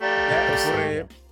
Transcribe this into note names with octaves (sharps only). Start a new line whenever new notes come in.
A3 G4 D5 F5 A#5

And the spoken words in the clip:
ya ocurre,